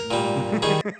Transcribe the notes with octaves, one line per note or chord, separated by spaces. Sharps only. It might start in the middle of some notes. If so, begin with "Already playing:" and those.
Already playing: A#4
A#2 G3
D#3 G3 G#4